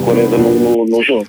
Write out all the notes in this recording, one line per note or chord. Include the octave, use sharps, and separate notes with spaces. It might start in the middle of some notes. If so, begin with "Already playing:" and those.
Already playing: E2 C3 G3
B3 D4
E2 B2 F#3 D4 F#4